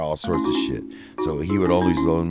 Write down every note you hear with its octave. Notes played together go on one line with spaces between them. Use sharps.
A3
C#4 E4
D#4 F#4
C#4 E4
D#4 F#4
E4 G#4
C#4 E4
C4 D#4
C#4 E4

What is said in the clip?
all sorts of shit. So he would always loan